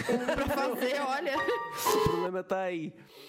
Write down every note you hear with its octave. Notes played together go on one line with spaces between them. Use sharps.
B3
A#5 D6 A#6
G#4 A4 B5 C6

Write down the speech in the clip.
pra fazer, olha. O problema está aí.